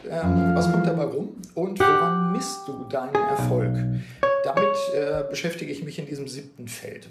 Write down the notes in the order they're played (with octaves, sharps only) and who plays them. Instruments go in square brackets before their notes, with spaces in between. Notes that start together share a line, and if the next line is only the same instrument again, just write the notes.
[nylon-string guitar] F#2 [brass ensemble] F3 A3 F5
[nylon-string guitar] E3
[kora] G4 F#5
[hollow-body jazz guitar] G#4
B1
C#5
C#5